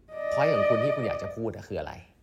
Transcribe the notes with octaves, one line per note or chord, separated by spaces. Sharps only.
D5 D#5